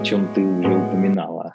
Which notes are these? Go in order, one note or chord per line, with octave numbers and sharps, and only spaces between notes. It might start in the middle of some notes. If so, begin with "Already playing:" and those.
Already playing: A2 G#3 B3 F#4
A2 G#3 B3 F#4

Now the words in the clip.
чем ты уже упоминала,